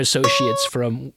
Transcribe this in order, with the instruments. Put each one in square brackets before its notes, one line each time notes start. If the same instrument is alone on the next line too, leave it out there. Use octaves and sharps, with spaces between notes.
[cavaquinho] C#5